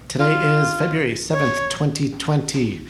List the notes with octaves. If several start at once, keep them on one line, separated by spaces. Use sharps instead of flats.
F4
C#5